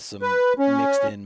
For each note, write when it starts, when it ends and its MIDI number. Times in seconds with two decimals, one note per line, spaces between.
0.22 0.53 71
0.59 1.07 61